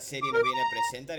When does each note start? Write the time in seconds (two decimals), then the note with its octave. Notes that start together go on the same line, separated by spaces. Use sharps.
0.22 D6
0.33 A#4
0.43 D6
0.54 A#5